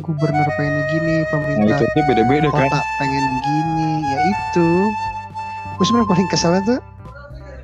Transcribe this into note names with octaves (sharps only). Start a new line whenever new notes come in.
E5
F#5
D#5
C#5
D#5
D#5
F#5
C6
A5
G#5
G#5
F#5
A5
A5
C6
A5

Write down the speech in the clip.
gubernur pengennya gini, nah pemerintah itu aja beda-beda kan. kota pengen gini, ya itu. Gue sebenarnya paling kesalnya tuh